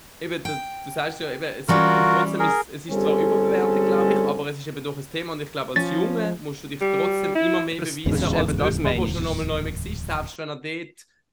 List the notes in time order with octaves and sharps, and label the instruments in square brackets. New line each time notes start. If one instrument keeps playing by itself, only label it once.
[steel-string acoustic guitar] G5
[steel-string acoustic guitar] E3 G3 C#4 [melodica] F4 F#4 A#4
[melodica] G#4 A#4
[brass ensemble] G1 G3 C4 C#4 G#4 A4
[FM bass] F3 [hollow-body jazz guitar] C#4 [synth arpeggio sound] A6
[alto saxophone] G3
E4
[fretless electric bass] D1 E2 G#2 C#3